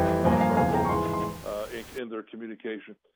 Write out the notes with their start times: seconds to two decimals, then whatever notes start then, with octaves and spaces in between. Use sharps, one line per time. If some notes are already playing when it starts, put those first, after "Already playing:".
Already playing: F2 E3 G3 E5 G5
0.25 G2 F3 A#3 G#5
0.33 A#5
0.41 F5 G#5
0.57 E2 C#3 F3 F5 G#5
0.74 G5 A#5
0.85 C#6
0.89 G#2 E3 G#3 G#5 C6
1.13 C6